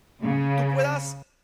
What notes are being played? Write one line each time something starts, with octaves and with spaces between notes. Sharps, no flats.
C#3